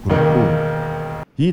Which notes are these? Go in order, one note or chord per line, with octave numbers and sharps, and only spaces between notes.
E1 D#2 D#3 A#3 D#4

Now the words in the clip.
그렇고 이